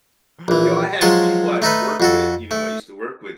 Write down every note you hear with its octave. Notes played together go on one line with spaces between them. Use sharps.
A#1 E3
F3 F#3 G#3 A5 C6 C#6
A3 D#4 A4 B4
F2 F#4 A4
A3